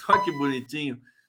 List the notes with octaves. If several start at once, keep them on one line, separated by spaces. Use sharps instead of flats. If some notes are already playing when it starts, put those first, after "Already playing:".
B5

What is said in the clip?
Olha que bonitinho.